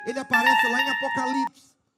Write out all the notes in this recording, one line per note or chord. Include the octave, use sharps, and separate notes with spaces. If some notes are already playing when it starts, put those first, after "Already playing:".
Already playing: G#5
A5
A#5
A5
A#5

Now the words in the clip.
Ele aparece lá em Apocalipse.